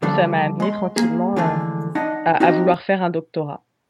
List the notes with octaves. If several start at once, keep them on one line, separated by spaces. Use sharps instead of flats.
D3 F3 G3 A3 D4
G#3 C6
A#3 G#4
D3 E3 F3 G#3 A3 D4
D4 D#4 D#5 F#5
C4 D#4 F#4 G4 D#5 A#5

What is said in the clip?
Ça m'a amené tranquillement à, à, vouloir faire un doctorat.